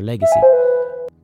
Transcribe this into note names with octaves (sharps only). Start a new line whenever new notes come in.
E5
G#5
C5
B4